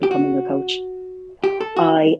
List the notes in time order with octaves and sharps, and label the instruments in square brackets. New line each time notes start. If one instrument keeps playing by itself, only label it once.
[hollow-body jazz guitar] G4
F#4
G4
A4
F#4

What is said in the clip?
becoming a coach. I